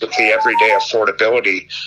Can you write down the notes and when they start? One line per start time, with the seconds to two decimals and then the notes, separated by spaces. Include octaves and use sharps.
0.13 F#5
0.37 A5
0.54 A#5
0.70 A5